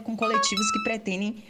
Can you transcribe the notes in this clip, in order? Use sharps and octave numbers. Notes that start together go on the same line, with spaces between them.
D#6
C#5
C#6
E6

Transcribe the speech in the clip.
com coletivos que pretendem